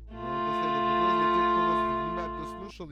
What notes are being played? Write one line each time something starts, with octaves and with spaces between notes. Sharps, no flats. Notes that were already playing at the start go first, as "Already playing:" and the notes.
A3 F4